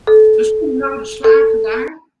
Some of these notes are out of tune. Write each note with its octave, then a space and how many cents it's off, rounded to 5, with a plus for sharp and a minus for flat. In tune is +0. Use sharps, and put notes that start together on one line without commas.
A4 -25
A4 +15